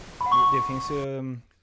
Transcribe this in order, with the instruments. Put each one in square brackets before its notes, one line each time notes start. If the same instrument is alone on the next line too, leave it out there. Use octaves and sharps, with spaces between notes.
[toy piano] B5
F#5
C#6